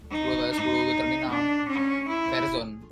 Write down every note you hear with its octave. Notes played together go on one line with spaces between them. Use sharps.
D#4
D#4
D4
C#4
E4